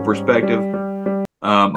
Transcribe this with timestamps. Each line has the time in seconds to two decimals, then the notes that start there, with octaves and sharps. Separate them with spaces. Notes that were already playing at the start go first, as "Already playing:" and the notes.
Already playing: G#2 C#4
0.12 G3
0.43 G3
0.74 G3
1.06 G3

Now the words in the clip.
perspective um,